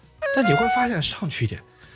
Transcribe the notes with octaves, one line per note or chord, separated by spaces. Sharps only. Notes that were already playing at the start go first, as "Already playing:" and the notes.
D#5
C#5
F5
F#5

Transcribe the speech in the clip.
但你会发现上去一点，